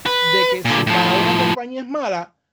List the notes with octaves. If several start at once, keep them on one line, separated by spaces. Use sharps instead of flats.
B4
A#2 D3
A2 F3